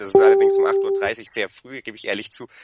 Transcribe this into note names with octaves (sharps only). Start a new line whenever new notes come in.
G4